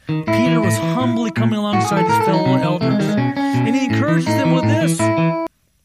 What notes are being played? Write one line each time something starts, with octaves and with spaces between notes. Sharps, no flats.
D#3
A2 E4
E3
A2
E3
A#2
A#2
A2 F#4
G#4
E3
A4
A2 A#4
A4
E3
D#4
C3
D#3
C3 A3
G#3
D#3 G3
G#3
B2 C#4
C#4
B2
A2
E3
A2 D#4
E3
A2
E3
A2 E4
E3